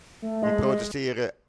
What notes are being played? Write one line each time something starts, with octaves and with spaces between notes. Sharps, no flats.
A3
G#3 D#5